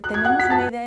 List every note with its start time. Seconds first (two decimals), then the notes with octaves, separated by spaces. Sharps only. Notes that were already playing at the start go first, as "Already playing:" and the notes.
0.04 F#6
0.14 G#6
0.25 F#5 F#6
0.40 B6
0.50 A5 A6